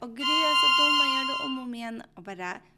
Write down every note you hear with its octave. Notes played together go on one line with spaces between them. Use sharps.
C6 F6